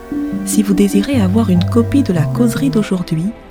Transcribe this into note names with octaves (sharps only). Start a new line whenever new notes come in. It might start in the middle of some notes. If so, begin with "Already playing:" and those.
D4
G3
D4
D4
D4
G2
G3
G2
A#3
A#3
C3
A#3
D#3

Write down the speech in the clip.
Si vous désirez avoir une copie de la causerie d'aujourd'hui,